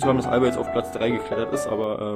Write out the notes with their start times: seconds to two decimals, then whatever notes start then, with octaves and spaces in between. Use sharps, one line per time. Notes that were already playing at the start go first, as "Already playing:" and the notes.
0.02 E2 C#3 F#3 G5
0.24 F#5
0.45 E5
0.67 E5
1.10 A4
1.32 C#5
1.53 D5